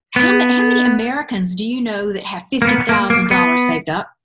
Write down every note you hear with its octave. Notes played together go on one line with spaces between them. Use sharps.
B3
A#3
B3
A#3
A#3
B3